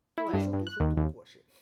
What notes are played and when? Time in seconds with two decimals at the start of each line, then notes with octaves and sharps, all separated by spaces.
0.18 E4
0.34 G2
0.53 G2
0.67 F#6
0.80 D#2
0.97 D#2